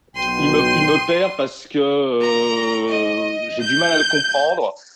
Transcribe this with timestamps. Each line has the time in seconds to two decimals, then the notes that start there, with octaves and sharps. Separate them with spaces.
0.15 B1 B2 G5 C6 D#7
2.21 A#5
2.88 D#5
3.61 G6